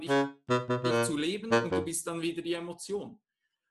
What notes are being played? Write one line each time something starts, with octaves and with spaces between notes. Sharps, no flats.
C#3
B2
B2
B2
A#2
A#2
F#2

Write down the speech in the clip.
dich, dich zu leben und du bist dann wieder die Emotion.